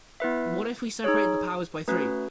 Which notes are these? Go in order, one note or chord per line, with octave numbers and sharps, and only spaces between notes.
B3 E4 B4 E5
D#4 G#4 C#5
A3 C#4 F#4 B4